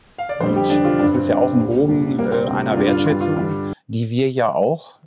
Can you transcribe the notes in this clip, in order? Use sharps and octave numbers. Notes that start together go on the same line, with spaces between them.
F5
D5
F2 D3 G3 C5
G4
F2 D3 G3 D4
F4
G2 G3 D4
C4
G2 G3 D4
C2 A#2 G3
C2 A#2 G3 D4
D2 C3 G3 A#3
C4
D2 C3 G3 C4
F4
G2 D3 G3 D4
F4
D4
G2 D3 G3 F4
F4
G2 D3 G3 D4